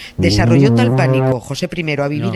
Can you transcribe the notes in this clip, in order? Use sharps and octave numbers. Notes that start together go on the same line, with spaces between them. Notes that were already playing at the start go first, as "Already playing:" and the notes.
F#2
G#2
A#2
C#3
A#2
C3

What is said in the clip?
Desarrolló tal pánico José I a vivir No.